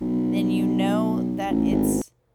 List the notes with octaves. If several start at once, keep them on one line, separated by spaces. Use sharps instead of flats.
B1
A1
G#1